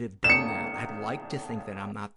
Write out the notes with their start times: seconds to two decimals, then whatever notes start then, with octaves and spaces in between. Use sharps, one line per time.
0.24 E7
0.30 C#7